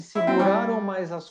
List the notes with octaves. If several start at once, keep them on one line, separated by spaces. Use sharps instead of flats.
E4
C4
G3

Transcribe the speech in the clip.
seguraram mais as